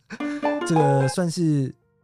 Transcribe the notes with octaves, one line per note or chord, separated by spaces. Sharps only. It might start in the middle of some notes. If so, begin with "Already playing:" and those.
D4
D4 D5 A5
F4
B4 G#5
C5 G#5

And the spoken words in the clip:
这个算是。